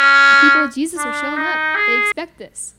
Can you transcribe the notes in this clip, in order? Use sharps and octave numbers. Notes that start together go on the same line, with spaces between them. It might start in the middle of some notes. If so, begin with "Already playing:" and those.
Already playing: C#4
D4
D#4
G#4